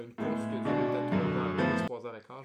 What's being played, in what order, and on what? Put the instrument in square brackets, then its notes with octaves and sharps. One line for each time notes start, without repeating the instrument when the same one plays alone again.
[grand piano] A2 G#3 B3
B2 G#3 D4 F#4
F#2 D3 F#3
A2 F3 B3